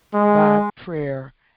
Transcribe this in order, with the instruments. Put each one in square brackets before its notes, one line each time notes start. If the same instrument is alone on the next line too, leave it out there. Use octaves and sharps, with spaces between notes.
[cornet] G#3